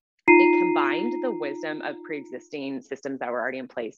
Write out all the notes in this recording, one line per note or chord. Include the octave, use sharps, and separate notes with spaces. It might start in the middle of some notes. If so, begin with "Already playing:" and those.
D#4 F4 A#5 C7 D#7